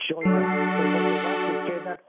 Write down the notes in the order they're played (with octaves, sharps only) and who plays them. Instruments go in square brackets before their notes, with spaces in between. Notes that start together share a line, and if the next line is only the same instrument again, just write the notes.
[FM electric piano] F#3 C7 [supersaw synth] D4 F#4 A4